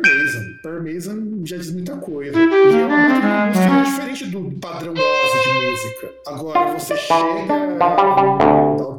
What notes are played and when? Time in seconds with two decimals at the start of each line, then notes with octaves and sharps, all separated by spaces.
0.04 G6 D7 D#7
2.34 E4
2.51 G4
2.72 A#3
2.89 D4
3.09 C4
3.22 G#3
3.53 F#3
3.70 C#4
4.97 C5
6.55 F4
6.91 D5
7.10 E3
7.49 D4
7.81 F3
7.98 G3
8.17 G3
8.40 D2